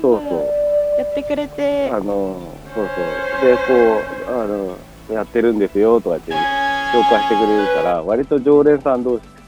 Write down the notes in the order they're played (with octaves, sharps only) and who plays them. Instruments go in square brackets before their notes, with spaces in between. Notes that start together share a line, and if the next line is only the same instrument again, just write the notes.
[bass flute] D5
[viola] C#4 C5
[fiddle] C#4 G#4 [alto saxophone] G#5
[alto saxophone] B4